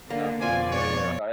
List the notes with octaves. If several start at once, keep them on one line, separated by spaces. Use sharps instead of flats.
D3 A#3
F2 B2 C4 F4 D5 G#5
C#5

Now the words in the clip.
ja. Det gjør jeg.